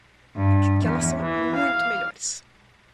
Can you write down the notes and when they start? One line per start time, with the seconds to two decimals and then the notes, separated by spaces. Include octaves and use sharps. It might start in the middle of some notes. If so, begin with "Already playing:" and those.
0.36 G2
0.81 E2
1.20 E3
1.55 F5